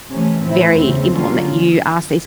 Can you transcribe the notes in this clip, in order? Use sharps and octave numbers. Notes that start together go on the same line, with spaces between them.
C3 E3 A3 C#4
A2 E3 A3 C4 E4
E2 C#3 E3 A3 C4
D3 F#3 A#3 C#4 F4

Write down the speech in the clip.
very important that you ask these